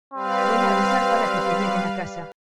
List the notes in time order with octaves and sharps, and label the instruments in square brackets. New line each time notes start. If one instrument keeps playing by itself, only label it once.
[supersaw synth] G3 B4 F5 [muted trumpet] C4